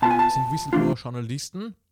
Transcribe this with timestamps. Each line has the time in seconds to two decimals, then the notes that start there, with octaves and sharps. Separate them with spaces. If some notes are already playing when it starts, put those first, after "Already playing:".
0.02 B2 B3 F4 A5
0.11 G#5
0.19 A5
0.73 E3 A3 D4 F4